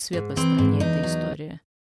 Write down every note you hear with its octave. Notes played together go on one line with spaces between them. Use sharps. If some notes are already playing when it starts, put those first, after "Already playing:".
G#2
E3 C4
G#2
E2 D#4
F#3